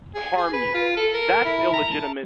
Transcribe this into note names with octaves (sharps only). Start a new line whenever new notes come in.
G#4
G#4
B4
F4
A4
A#4
E4
A#5
A5